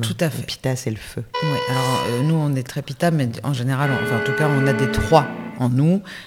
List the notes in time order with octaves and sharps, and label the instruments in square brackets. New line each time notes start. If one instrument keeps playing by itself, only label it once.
[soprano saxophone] B4
[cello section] A3 D4 [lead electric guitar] G#4 [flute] F#6
[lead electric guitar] F2 A#2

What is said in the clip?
Tout à fait. Pita, c'est le feu. Oui, alors euh, nous, on est très Pita, mais en général, enfin en tout cas, on a des trois en nous,